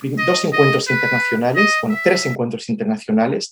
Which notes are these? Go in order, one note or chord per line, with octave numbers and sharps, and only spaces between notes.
D#5
D#5
B4
D#5
E5